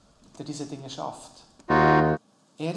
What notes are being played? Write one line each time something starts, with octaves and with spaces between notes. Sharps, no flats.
D#2 D#4 F4 F#4